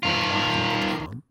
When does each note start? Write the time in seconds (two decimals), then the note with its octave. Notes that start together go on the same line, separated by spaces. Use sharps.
0.03 D#3 F4